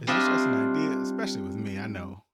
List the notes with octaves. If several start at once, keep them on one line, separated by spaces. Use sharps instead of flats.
G3 C4 D4 F4 D#5 E5